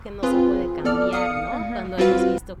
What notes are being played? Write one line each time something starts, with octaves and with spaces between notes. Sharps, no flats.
C4 F4 G#4 B4
B3 A4 D5 F6
F5 D#6 C#7
G3 C4 F4 F#4 B4 F5